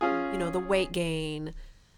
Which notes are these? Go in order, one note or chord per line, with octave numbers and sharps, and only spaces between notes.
C#4 F4 G#4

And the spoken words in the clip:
you know, the weight gain,